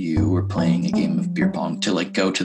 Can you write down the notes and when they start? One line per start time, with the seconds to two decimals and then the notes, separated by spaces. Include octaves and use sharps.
0.17 G2
0.58 F3
0.85 G3
0.93 A3
1.01 G3
1.13 F3
1.42 G3